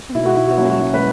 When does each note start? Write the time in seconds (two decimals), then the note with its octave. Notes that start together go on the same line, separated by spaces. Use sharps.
0.15 B2 E4
0.26 F#4
0.36 E4
0.47 F#4
0.57 F#3 A#3 C#4 E4
0.69 F#4
0.79 E4
0.94 B4